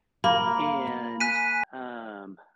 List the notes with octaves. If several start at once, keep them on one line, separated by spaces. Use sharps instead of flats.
A#3 B5
G#5 F#6 B6 D#7